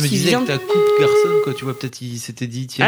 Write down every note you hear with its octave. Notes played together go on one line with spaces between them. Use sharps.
F#4
G#4